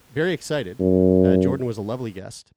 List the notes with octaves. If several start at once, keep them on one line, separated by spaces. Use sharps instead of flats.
F#2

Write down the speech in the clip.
Very excited. Uh, Jordyn was a lovely guest.